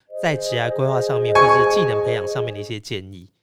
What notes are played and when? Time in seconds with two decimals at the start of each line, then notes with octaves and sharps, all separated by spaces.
0.09 G#4 C5 D#5
1.35 G#5 C#6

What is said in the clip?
在职涯规划上面或者是技能培养上面的一些建议？